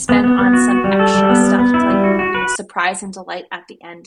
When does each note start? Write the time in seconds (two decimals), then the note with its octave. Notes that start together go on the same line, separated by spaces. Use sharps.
0.09 B3
0.24 B3
0.39 B3
0.53 F#4
0.69 F#4
0.84 G3
0.99 A4
1.15 G3
1.29 B3
1.44 B3
1.59 B3
1.74 E4
1.90 G3
2.04 F#4
2.19 F#4
2.34 B4